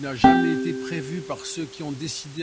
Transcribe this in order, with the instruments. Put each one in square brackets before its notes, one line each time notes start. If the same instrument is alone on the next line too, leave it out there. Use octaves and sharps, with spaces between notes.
[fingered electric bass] C4 [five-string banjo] G4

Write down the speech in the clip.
n'a jamais été prévue par ceux qui ont décidé